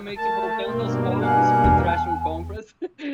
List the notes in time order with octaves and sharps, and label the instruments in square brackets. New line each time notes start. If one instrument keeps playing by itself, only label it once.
[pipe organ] A3 [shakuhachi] A#4 [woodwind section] A5
[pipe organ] G2 B2 A#3 [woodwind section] A3 C4
[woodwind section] F5 F#5 [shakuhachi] G#5
[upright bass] E2